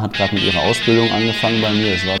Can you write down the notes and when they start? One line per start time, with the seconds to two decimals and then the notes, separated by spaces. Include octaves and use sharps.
0.15 G#3
0.37 F3
0.49 G3
0.66 A3
0.83 G#3
1.42 F3
1.53 F#3
1.63 G3
1.74 G#3
1.85 A3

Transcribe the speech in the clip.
hat gerade mit ihrer Ausbildung angefangen bei mir. Es war